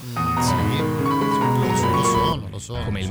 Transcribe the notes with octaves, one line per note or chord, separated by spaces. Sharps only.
E2 D#6
D#6
B2 A#5
B5
G#2 B5
D#3
C#3
C#6
B5
G#3 B5
B5
B2 A#5
F#3
A#5
A#2 B5
C#6
A#3 C#6
B5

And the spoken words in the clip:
Mm, sì. Eh, insomma, Lo- come- lo sono, lo sono, Come il.